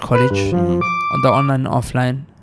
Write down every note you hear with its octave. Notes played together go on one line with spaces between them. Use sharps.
B4
G2
F3
D6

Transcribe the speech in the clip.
College Mm-hmm. on the online and offline,